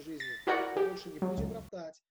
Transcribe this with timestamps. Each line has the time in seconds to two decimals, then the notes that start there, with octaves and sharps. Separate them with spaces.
0.20 A6
0.47 E4 F#4 A#4 D5 F#5
0.77 G4
1.22 F#3
1.38 C#2